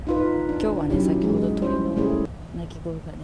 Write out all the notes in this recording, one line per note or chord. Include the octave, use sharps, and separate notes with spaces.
D#4 F4 B4
D4
F#3 C#4 D#4 E4 G4
G#3
G3 C#4 E4 C5
G3 A3 C#4 E4 G#4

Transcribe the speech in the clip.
今日はね先ほど鳥の鳴き声がね